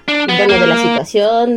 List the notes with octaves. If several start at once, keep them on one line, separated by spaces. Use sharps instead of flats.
D4
B3
A#3